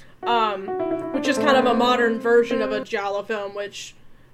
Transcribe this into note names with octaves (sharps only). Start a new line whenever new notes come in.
F#4
F#4
E4
E4
E4
D4
C4
A3
B3
C4
C4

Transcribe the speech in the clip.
um, which is kind of a modern version of a Giallo film, which,